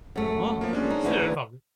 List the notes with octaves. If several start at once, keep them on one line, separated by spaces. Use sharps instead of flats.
F#2 A3
F3 A#3
G#3 C#4 D4
D#4
D2 E3